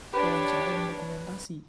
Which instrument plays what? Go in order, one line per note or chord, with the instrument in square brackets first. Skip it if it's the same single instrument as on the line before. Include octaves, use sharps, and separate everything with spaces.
[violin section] D4 C#5 [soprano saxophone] G4 [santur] B4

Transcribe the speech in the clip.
wawancara dan dokumentasi.